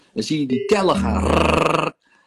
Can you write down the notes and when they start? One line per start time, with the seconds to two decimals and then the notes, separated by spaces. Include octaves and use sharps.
0.50 G4 G#4
0.95 D#2 D#3 G3